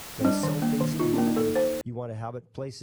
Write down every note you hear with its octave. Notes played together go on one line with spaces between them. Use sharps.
C4
G3 D4
D#3
A#3
D#3
D#4 F4
A#3 D4
D#4
A4
C5